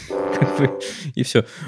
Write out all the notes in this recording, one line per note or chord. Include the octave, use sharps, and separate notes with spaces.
F#2 D4 G4 B4 C5